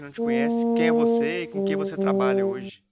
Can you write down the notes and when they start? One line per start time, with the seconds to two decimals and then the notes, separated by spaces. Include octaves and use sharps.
0.20 A#3
1.55 G3
1.98 G3